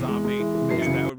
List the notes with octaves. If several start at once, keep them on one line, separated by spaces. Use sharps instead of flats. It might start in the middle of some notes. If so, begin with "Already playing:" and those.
Already playing: E2
G#3
G#3
E3
E3
F#2 C7
C#7
C#3
C#7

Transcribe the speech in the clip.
zombie, Amazing. and that would